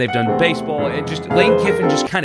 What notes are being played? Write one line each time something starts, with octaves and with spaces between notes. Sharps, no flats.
F#5
E2 C3 E3 A3 C4
F2 C#3 E3 G#3
F2 C#3 E3 G#3 F5
B4
C5
A#4
D3 G3 C4 F4 A4